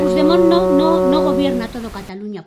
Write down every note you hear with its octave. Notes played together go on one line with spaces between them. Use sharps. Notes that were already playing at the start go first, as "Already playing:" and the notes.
Already playing: F#3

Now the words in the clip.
Puigdemont no, no, no gobierna todo Cataluña.